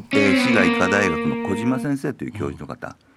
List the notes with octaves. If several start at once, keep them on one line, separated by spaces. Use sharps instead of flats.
C#4
C4
B3
A#3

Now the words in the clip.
えー、滋賀医科大学の小島先生という教授の方、うん、